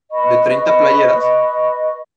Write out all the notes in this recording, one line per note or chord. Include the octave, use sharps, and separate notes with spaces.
B4 D#5 B5 C#6